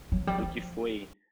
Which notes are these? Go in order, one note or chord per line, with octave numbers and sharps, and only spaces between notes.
F#3
G3
F3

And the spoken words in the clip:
do que foi